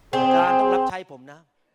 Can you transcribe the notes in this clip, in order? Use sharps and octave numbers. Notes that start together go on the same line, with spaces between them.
C4 G#4